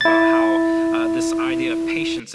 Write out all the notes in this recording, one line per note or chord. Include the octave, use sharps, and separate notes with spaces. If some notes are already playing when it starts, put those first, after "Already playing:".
E4 A6